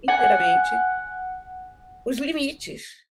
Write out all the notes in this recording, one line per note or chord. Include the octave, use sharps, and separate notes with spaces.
F#5 G#5